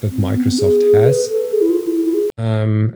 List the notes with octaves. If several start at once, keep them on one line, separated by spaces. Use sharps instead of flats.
C4
B3
G#4
G#4
B4
A4
G#4
E4
F4
E4
E4
G#4